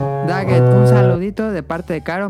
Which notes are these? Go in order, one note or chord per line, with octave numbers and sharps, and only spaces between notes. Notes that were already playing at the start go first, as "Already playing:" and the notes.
Already playing: C#3
B2